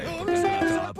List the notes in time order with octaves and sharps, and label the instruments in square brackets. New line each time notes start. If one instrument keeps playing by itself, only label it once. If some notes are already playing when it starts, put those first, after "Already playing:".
Already playing: [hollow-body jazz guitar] D2 D3
F4
G4
E4